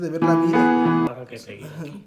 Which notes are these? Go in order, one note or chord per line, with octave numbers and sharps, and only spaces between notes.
E3
B3 G#4
E3